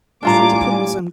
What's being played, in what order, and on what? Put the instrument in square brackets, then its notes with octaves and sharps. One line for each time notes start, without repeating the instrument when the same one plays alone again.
[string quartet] A2 G#5 D6 [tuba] G3 [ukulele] D4 F4 A#5
[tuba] G3